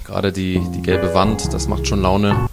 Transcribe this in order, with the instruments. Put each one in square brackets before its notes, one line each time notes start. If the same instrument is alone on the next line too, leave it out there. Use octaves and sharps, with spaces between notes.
[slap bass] F2
[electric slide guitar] G#4 B4 D5
[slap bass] D#1 F#2 [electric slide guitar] G#4
[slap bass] C2 D#3 E3
[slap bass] A#1 C#3 [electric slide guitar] A#2 F#4 A5